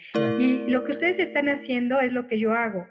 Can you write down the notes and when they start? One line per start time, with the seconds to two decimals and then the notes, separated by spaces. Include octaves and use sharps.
0.14 A3 E4 A#4 D5